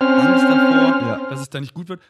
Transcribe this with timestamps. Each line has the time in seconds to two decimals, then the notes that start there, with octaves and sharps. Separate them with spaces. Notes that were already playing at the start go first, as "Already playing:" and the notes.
0.01 C4 C#4 C5 F6